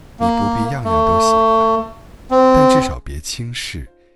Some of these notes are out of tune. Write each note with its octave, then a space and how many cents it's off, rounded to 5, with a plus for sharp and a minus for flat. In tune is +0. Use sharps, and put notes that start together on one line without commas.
A#3 -5
A3 +30
C4 -15